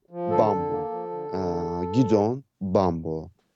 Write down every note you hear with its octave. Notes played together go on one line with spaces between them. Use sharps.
F3
D3 A4
D3
A#3
F3
D3
D3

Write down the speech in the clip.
bambu. Aa, gidon bambu.